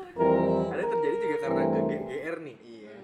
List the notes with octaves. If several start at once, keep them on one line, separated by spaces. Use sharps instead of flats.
F2 E3 G3 C4 A#4
A#4
G2 E3 A3 C4